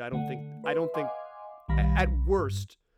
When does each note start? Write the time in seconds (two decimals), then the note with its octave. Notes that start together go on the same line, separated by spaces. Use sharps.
0.12 D3 A3 F#5
0.64 B4 E5 C6
0.94 D#5 F5 F#5 G#5 C6 D6
1.68 B1 D#3 G3 F5 B5 A#6
2.01 B1
2.38 G2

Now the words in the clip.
I don't think I don't think at worst,